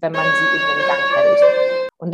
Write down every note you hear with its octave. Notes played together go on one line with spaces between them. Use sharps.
C#5
C#5
D5
C5